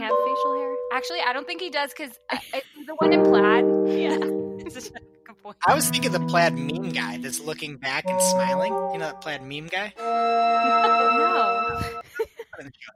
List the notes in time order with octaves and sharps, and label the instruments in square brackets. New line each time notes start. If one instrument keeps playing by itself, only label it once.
[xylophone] B4 D5 C6
[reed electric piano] G3 D#4 G4 A#4
[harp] E3 B3
[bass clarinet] F#3
F#3
G4
[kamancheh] A#3 E6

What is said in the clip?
have facial hair? Actually, I don't think he does because the one in plaid. Yeah. It's a good point. I was thinking the plaid meme guy that's looking back and smiling. You know that plaid meme guy. No. No.